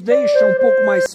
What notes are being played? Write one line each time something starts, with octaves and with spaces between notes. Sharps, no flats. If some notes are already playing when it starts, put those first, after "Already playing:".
D5
C5
C5